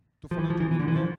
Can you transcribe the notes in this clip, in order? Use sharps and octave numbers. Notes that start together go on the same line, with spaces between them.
F3
E3
F3
E3
E3
D3
E3
F3